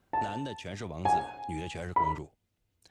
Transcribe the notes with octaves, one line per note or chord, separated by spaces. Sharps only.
A5
G#5
B5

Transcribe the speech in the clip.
男的全是王子，女的全是公主。